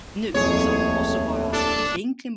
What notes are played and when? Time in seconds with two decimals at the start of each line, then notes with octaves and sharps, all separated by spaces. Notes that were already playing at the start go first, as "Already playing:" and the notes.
0.34 D#1 F2 A2 G#4 C#5
1.53 D4 A4